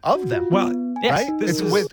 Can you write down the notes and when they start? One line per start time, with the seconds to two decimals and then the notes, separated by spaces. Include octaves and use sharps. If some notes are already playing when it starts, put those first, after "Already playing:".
0.15 F#4
0.32 F4
0.53 B3
0.96 G#5
1.28 D#4
1.43 A#4
1.62 G#4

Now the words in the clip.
of them, well, Yes. right? this It's is- with